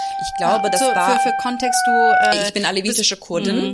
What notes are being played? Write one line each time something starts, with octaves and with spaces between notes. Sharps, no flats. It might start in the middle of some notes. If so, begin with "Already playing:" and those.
Already playing: G5
G5
F#5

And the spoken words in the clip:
Ich glaube, ja, das war. Für, für Kontext, du. Äh, ich bin alevitische Kurdin.